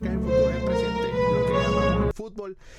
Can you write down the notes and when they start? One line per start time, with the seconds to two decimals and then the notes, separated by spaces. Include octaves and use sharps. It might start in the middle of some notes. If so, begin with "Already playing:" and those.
Already playing: C#2 B2 F#3 A3
0.28 C5
0.70 A#4
1.11 C2 A#2 F3 G#3 B4
1.54 C#5